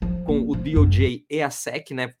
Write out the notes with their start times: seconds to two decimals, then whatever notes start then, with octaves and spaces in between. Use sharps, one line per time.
0.02 F3
0.28 A#3
0.53 F3
0.73 G#1 F#2